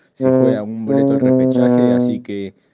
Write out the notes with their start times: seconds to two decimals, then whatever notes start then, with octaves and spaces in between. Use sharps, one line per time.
0.21 C3
0.88 C#3
1.21 C3
1.55 B2